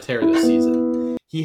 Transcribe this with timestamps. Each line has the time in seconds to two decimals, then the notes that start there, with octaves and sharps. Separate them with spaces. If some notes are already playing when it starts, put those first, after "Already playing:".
0.22 E4
0.43 B3